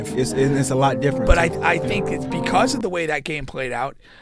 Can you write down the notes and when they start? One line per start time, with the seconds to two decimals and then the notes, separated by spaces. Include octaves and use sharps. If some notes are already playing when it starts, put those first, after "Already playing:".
Already playing: D3 G#3 D#4
0.09 D#2
0.30 D3 G#3 D#4
0.49 C3
0.70 F3 C4
0.90 C3
1.10 F3 C4
1.30 F2
1.50 D3 G3
1.70 F2
1.90 D3 G3
2.10 C3
2.30 F3 A#3
2.51 C3